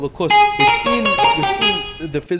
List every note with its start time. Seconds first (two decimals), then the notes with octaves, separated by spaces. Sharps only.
0.31 G#4
0.60 G#4
0.68 A#4
0.87 C#5
1.06 C#5
1.19 G#4
1.24 A#4
1.43 G4
1.62 G#4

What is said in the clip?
lukus within within the